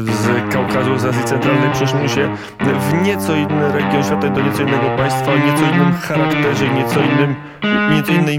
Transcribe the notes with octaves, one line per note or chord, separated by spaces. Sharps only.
G#2
G#2
G2
G#2
A#2
D3
C3
A#2
G#2
G2
G2
G2
G#2
A#2
C3
D3
D#3
F3
D#3
D3
A#2
G#2
A#2
F3
D#3
D3
G#3
F3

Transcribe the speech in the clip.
z Kaukazu, z Azji Centralnej przenieśmy się w nieco inny region świata, do nieco innego państwa, o nieco innym charakterze i nieco, innym, nieco innej